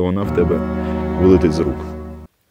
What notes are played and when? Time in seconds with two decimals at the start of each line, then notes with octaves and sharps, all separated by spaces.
0.20 D#2 F#3